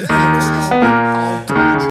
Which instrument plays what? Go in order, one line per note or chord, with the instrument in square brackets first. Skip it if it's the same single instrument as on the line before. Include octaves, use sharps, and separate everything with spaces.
[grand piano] D#2 D#3
B3
A#2 A#3
C#3
D#2 D#3
C#3